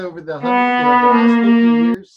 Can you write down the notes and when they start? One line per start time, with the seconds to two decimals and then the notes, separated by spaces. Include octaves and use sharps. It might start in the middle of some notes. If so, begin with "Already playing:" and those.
0.43 B3
1.11 A#3
1.45 A#3